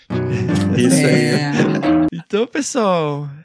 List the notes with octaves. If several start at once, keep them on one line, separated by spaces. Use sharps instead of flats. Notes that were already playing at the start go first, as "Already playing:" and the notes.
F#2 B2 F#3
G2 F3 D4
C4
D#3 F#3 G#3 A#3 C#4
E2 F3 D#4 E4 C#5 F5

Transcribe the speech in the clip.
Isso aí. É. Então, pessoal,